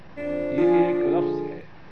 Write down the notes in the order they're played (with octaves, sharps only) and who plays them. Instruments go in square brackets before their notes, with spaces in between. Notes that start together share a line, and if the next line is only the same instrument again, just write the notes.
[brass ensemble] F2 [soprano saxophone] D4
[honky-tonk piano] F3 [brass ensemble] F4 G#5
[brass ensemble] D3 G#3